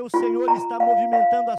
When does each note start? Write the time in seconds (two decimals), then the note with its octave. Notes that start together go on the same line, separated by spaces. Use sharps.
0.14 F4
0.48 A#5
0.80 F5
1.13 F5